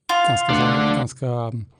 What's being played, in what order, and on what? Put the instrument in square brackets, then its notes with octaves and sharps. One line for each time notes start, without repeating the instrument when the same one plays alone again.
[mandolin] F4
[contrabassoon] D2 [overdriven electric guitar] D4 F#5